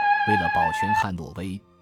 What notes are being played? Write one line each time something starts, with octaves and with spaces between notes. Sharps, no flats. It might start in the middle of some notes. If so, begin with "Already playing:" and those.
Already playing: G#5
A5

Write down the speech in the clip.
为了保全汉诺威，